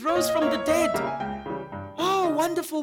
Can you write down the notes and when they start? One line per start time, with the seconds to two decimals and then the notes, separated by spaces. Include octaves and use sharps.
0.09 C#5
0.15 A#2 D#5
0.29 D#5
0.42 A#3 E4 C#5
0.55 C#5
0.68 E2 D#5
0.81 E5
0.94 C#3 G3 A#3 E5
1.07 G#5
1.20 C#2 G5
1.46 C#3 E3 G3
1.72 G2
1.98 E3 A#3 E4
2.24 C#3 D#5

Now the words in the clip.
rose from the dead. Oh, wonderful.